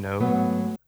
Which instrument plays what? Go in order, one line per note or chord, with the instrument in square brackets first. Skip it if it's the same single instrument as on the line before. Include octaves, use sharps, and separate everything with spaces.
[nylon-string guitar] G#2 F#3 A3 B3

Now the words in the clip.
No.